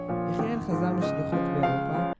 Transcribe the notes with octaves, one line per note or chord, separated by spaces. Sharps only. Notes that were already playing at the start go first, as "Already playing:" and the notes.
Already playing: A#1 C#5
A#2 F3
G#1
G#2 F3
C#2 D#5
C#3 F3
C#2 F5
C#3 F3